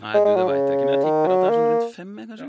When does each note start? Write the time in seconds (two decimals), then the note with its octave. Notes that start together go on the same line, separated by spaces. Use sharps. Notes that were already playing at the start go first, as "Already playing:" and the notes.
0.14 G#3
0.25 G#3
0.36 F#3
0.48 C#3
1.04 D#3
1.26 F#3
1.49 A#3